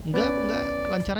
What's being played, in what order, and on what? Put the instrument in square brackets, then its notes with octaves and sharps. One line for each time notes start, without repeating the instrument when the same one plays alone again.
[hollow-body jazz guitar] B3 C#4 [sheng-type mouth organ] D5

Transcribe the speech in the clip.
nggak nggak lancar